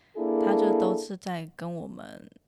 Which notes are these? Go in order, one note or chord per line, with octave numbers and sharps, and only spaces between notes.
A#3 D4 E4 G#4 A4